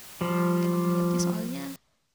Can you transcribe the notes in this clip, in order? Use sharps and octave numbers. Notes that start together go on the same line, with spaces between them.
F3 G3